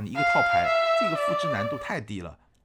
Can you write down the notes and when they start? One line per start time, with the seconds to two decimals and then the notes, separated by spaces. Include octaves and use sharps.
0.16 F5
0.66 E5
1.18 D5